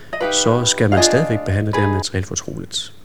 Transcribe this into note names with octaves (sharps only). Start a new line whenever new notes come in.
D#5
D#4 G4 B4 F5
F5
D4 F4 G#4 D#5
D#4 G#4 B4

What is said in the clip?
så skal man stadigvæk behandle det her materiale fortroligt.